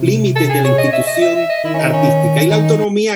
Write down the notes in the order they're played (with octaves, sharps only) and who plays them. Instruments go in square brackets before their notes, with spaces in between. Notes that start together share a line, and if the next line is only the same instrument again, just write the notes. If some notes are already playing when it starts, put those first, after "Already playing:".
Already playing: [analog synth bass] C3
[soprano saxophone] A4
G#4
C#5
D#5
E5
D#5
E5
E5
D#5
[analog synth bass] D#3 [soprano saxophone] E4
[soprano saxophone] C#4
D#4
C#4
[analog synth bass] D#3 [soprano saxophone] D#4